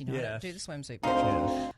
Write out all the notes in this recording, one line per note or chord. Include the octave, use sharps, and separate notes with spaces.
D2 C4 D#4 C5 F5 C6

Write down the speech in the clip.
You know, I don't do the swimsuit pictures. Yes.